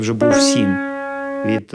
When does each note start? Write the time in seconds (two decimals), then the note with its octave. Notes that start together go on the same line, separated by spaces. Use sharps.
0.21 D4
0.31 C#4